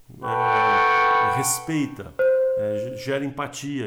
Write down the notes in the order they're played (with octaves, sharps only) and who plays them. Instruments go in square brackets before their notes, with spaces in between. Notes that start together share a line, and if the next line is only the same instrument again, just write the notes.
[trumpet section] A4 B4 F#5 G5 C#6
[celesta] C5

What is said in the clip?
é, respeita, é, gera empatia.